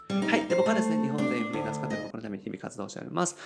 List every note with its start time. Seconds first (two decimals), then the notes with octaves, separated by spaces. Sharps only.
0.10 G3
0.22 D#4
0.50 C5
0.66 A3
1.18 D4
1.53 D2
1.90 D#5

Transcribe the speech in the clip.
はい。で、僕はですね、日本全員フリーランス化という目のために日々活動しております。